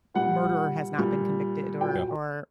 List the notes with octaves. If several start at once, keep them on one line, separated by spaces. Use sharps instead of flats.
A#2 G3 F#5
A#2 G3
A#2 F#3 G5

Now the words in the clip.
murderer has not been convicted or Yeah. or